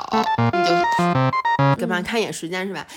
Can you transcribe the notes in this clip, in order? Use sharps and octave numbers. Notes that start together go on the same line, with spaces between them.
A3
A5
A#2
F4
F4
A#5
F3
C3
C6
A#5
C#3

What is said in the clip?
你就。干嘛看一眼时间是吧？